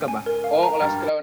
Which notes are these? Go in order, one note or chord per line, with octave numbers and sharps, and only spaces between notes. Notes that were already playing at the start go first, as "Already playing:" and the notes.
Already playing: G#2 C#3
G#5
A#4
F5
A#5
G2 G3 F6